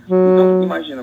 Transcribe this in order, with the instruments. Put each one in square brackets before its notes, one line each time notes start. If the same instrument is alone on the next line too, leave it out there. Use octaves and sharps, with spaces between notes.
[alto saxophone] F#3